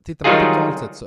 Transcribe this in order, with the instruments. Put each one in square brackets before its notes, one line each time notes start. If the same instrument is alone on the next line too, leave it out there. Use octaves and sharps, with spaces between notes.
[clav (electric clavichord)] D#3 F#3 G3 D#4 F4 G#4